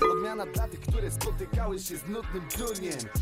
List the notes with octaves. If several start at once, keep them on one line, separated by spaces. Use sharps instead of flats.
F#4 A4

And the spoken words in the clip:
Odmiana dla tych, które spotykały się z nudnym durniem